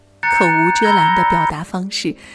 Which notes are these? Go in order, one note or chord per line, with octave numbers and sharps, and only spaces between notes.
A#5 F#6 G6 A6 C#7
A#5 B5 E6 G#6 A#6 G7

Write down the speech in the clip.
口无遮拦的表达方式，